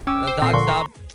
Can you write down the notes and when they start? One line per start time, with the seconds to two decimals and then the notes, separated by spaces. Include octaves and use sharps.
0.07 C#4 G5 D6 E6
0.27 C5
0.42 A#2 C4 A4 F#5 C7
0.53 A#2 D3 F3 C6 C#6
0.67 A#5 C#6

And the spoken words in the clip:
रजाक साहब